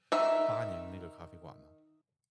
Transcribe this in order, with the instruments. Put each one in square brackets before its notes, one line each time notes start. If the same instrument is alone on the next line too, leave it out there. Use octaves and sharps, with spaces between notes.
[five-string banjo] D#3 E5